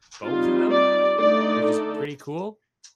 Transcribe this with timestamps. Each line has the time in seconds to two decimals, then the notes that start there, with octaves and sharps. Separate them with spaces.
0.23 G3 C4 D#4 F4
0.72 D5
1.19 D3 A3 D#4 D5
1.66 A4